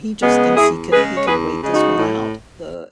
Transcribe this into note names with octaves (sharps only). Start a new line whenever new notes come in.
C#3 G#3 B3
E2 E4 G#4
C#3 G#3 G#4 B4
C#5
E2 G#4 B4
C#3 G#3
D#4 F#4
A2